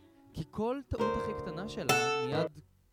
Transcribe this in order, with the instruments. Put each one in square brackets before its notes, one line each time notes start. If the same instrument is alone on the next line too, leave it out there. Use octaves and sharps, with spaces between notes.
[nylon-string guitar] D2 A#4 C5
[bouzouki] A4 [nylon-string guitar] F#5
[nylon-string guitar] D#3 E3